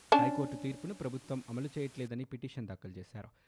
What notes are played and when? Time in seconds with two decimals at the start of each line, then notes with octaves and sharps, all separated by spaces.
0.12 C#4 D4 A5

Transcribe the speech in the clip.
హైకోర్టు తీర్పును ప్రభుత్వం అమలు చేయట్లేదని పిటిషన్ దాఖలు చేశారు.